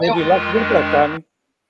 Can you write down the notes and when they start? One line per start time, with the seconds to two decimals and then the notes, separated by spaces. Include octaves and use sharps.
0.11 F2 D#3 G#3 F4
0.55 D4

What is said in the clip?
eu... De lá que vem para cá, né?